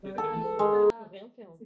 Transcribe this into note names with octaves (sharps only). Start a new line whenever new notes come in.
A4
G#3